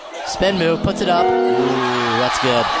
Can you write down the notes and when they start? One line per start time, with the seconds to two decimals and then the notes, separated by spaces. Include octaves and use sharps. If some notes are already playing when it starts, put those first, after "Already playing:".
0.11 E4
0.45 E3 G#3 B3
1.16 B3 F#4 A#4 F5 F#5